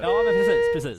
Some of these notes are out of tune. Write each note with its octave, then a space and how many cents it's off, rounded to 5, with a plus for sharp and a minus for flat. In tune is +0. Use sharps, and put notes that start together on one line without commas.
A#4 +15